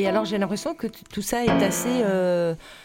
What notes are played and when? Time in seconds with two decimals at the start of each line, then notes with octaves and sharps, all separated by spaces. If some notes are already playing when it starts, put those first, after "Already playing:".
0.05 E4
1.47 A1 F3 C#4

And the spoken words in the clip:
et alors j'ai l'impression que tout ça est assez, euh,